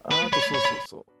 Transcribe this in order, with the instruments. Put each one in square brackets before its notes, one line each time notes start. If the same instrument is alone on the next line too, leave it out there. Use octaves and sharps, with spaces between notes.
[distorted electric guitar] B4
[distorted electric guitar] C#5 [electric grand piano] B5
[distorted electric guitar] C#5
[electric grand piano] B5